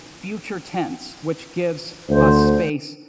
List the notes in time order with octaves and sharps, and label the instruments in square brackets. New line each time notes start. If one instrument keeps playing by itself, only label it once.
[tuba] D2 [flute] C5